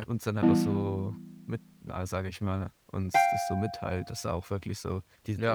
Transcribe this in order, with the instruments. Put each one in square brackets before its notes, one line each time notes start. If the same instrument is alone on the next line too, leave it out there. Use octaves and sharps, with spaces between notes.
[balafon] E3 G3 B3 E4
[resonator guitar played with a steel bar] F5 G5